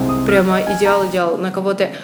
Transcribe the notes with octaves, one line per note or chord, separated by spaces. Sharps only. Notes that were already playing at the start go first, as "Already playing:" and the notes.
Already playing: C2 C3 G#3 C4
D#6
F6
D#5
G#5
A#5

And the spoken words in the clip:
Прямо идеал-идеал на кого-то.